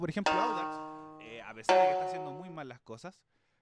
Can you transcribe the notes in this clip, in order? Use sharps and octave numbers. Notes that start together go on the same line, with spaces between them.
D#3
F#3